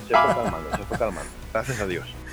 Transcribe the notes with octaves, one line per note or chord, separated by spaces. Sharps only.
E5 F5 G#5 B5 D6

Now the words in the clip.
se fue calmando, se fue calmando. Gracias a Dios.